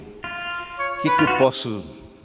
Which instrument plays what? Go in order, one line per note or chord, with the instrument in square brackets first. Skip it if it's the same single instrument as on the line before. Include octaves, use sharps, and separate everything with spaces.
[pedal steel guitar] F4
[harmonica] C#5
B4
[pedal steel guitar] F4
F#4